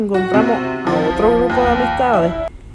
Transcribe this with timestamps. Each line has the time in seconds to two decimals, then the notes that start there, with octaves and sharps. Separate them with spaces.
0.14 F#4
0.34 C3
0.87 F3
1.50 D#2
2.14 E4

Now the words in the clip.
encontramos a otro grupo de amistades.